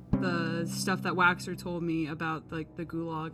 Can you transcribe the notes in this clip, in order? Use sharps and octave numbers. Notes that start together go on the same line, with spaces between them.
C3 G3 C4 C#4